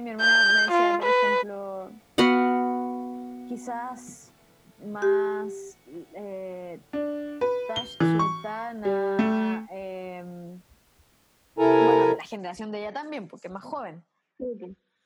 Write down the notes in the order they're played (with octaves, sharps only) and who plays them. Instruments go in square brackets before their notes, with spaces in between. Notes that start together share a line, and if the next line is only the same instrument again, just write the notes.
[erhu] G6
F4
B4
[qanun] B3 F#4 F5 F#5
[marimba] G4
[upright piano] D4
B4
G7
E3
C#6
G3
A3
[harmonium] C3 E4 A4 A#4 G#5 A#5